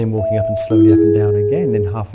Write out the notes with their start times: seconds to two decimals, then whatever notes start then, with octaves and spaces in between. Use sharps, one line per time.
0.18 E5
0.70 E4
0.89 G#4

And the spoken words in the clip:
then walking up and slowly up and down again, then half